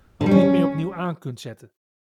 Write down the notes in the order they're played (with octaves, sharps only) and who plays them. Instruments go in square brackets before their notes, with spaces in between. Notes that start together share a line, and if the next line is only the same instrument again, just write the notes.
[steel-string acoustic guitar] D3
G3
C#4